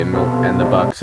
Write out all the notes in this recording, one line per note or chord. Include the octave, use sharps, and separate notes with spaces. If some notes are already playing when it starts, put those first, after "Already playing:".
Already playing: B2
C3 F3 B3 F4 A4
C3 F3 G#3 D4